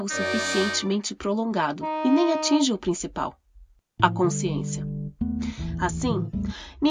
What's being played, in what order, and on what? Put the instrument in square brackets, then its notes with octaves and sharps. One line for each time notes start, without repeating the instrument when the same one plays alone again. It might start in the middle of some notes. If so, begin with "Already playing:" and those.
[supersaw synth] F#2 D5 D6 [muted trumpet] D#4
[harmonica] D#4
[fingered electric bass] A2 F3
D3 G3
D#2 A3 B3
D1 A#1 E2 E3
A2 D3 E3 F3
A#1 E2 G3 A3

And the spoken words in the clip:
o suficientemente prolongado e nem atinge o principal, a consciência. Assim, me